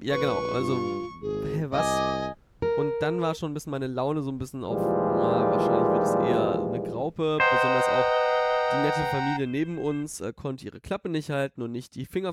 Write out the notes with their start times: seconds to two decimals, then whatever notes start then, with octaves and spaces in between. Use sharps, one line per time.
0.11 A#1 B4 C#6
0.58 G2 F4
1.22 G#1 G#4
1.72 C2 D#5 G#5 D6
2.62 A#4
4.70 D#2 A#2 E3 F3 G3 G#3
7.40 B4 C5 D#5 F#5 G5 A#5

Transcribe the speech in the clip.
Ja, genau. Also, hä, was? Und dann war schon ein bisschen meine Laune so ein bisschen auf, ah, wahrscheinlich wird es eher eine Graupe, besonders auch die nette Familie neben uns äh, konnte ihre Klappe nicht halten und nicht die Finger